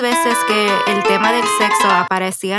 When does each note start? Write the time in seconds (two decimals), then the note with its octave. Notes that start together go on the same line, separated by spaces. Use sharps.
0.12 E4
0.30 B4 D5
0.49 G#4
0.68 B4 D5
0.87 F4
1.05 A4 D5
1.23 E4 G#5 B5
1.42 G#4 C5
1.61 G#4 G#5 B5
1.70 A5 C6
1.80 C5 G#5 B5
1.89 F5 A5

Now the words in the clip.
veces que el tema del sexo aparecía